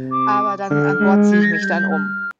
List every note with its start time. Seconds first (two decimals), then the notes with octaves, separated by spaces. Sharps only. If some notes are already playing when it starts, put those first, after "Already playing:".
Already playing: C3
0.11 D6
0.70 D3 F6
1.01 G#3
1.31 G#6
1.41 A#6
1.51 G#6
1.60 G3 G6
1.76 G6
1.91 F6